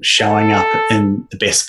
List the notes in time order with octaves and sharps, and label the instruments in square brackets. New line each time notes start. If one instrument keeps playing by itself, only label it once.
[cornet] A4